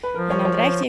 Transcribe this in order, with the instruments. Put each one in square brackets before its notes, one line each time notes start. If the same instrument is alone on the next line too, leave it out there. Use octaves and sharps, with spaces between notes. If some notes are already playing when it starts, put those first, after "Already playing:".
[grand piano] B4
[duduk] F3 [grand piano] A#4
[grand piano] C#5
C#5
C#5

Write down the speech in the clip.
en dan dreigt die